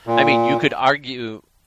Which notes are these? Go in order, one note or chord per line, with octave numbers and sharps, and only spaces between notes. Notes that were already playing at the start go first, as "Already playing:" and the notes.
A#2